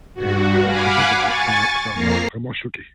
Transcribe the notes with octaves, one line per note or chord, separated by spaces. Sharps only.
G2 F#4
F5 F#5 G#5 B5 D6
G#5 C#6 A6
F2 A#3 A#5 A#6 C7